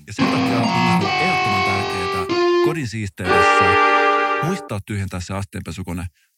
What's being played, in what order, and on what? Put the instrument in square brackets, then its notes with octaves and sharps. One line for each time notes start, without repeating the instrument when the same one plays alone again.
[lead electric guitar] A3 C4
F3 A#5
G4 F#5
F4
[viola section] D4 G4 G#4 A#4